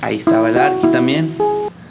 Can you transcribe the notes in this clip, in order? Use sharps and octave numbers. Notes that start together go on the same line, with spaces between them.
E4
F#4
E4
G#4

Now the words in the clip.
Ahí estaba el Arqui también.